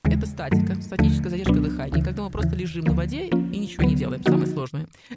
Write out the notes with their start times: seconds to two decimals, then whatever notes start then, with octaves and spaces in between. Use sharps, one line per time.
0.05 D#2 C#3 E3 G#3
0.51 G2 D#3 F#3 A3
0.99 D#2 D3 F3 A3
1.46 C#2 B2 F#3 B3 D4
1.92 D2 C#3 E3
2.39 D#2 C#3 E3
2.86 D2 D3 F3 A#3
3.32 F3 A#3 C#4 F4
3.79 D2 D3 F#3 B3
4.26 D3 F3 A#3 D#4 F#4